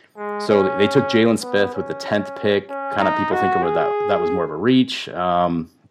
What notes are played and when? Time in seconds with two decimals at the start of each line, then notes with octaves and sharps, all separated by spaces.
0.17 G#3
0.48 C#4
1.42 B3
1.75 C#4
2.69 C#4
3.00 D#4
3.32 F#4
3.63 G#4